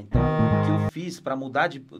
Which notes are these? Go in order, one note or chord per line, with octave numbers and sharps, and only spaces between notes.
B1 B2 D#3
A2 A3
G#2 G#3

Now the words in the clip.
Então o que eu fiz para mudar de